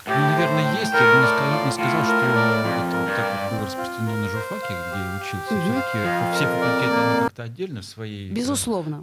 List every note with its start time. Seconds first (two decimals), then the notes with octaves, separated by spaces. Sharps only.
0.08 A2 G4
0.37 C5
0.65 G5
0.94 A2 A#4
1.23 D5
1.51 F4
1.78 A2 F4
2.08 A#4
2.22 A2
2.35 D5
2.64 F2 F4
2.92 A#4
3.07 G2
3.21 D5
3.49 C4
3.78 F4
4.06 A#4
4.34 C5
4.63 F5
4.91 G4
5.19 G4
5.47 C5
5.76 F5
6.04 F2 F4
6.32 A#4
6.61 D5
6.89 A#3